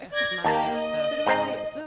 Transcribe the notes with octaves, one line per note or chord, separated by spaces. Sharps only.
D5 G#6 A#6
D#2 A#3 G4 A5 A#5
D#5
G#2 C4 A#5